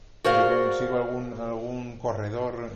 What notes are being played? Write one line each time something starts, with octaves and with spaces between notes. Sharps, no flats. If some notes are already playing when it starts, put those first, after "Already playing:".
F#4 G#4 A#4 C5 D5 F5